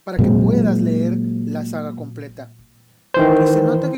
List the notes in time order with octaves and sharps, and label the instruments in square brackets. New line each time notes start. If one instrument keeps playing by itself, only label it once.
[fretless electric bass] A#2 F#3 G#3 C4
[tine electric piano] D#3 E3 C5